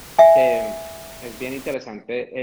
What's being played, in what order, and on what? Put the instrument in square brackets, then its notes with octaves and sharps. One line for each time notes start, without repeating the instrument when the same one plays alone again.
[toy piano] E5 G#5